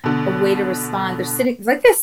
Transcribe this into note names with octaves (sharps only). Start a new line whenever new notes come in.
B2 D3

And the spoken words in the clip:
a way to respond. They're sitting like this.